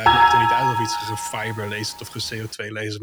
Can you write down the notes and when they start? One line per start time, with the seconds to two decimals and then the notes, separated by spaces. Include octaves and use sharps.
0.06 G#5 A#5 E6 G#6